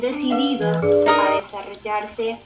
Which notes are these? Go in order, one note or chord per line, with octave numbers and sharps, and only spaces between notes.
D4
B4 F5 F#5
E3
G2 G#4 D5
D#4 A#4 D#5